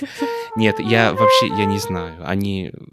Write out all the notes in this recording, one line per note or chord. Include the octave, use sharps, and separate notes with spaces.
A#4
A4
F#4
C5
A4
A#4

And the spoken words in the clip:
Нет, я вообще, я не знаю. Они,